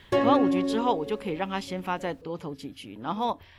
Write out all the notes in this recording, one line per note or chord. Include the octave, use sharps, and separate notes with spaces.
C#4 F#4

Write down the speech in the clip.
投完五局之后，我就可以让他先发再多投几局，然后